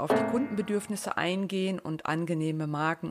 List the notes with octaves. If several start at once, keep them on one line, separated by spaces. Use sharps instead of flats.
G#2 C3 A3 A#3